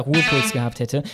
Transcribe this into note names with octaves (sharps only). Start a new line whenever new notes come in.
B3
A3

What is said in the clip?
Ruhepuls gehabt hätte.